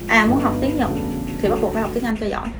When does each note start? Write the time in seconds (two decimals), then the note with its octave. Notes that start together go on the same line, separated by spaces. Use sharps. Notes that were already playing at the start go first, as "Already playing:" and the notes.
Already playing: A#2 F3 G#3
0.26 G2 D3 F#3 B3 D#4
0.85 E2 C#3 F#3 A3 D4
1.44 D3 F#3 A3 C#4 F#4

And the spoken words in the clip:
À muốn học tiếng Nhật thì bắt buộc phải học tiếng Anh cho giỏi.